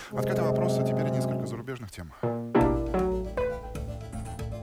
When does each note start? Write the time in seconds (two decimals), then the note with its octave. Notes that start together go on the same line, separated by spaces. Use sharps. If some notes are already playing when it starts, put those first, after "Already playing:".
0.13 F#2 C3 G#3
2.23 A#2
2.55 B2 A#3 D4 E4 G4
2.94 F#3
3.37 B4